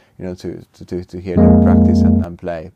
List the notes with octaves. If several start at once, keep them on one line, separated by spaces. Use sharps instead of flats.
F2 G#3 A#3